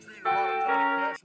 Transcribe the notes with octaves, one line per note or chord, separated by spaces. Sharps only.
F#4 A4 G5
C#4 A#4